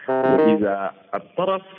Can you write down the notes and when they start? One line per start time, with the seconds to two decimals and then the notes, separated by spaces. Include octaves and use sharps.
0.08 C3
0.23 C3
0.38 D#3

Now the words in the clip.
وإذا الطرف